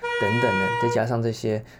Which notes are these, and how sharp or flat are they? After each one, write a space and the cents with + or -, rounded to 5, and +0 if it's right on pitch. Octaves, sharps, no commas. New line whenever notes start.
A#4 +40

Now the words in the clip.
等等的，再加上这些